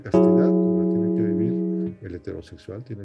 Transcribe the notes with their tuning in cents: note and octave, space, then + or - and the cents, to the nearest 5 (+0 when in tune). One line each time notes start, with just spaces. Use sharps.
F#3 -10 E4 +25 G#4 +0